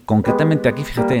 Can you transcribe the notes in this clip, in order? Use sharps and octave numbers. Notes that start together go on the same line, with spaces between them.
G#3 B3 G4 B4
G3 A#3